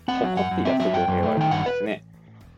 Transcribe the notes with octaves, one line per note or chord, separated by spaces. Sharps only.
C4 F#5
F#3
F#2 F#5
F#2
C4 E5
F#3 E5
F#2 G5
F#2
A3
D#3 G5
G2 F#5
B4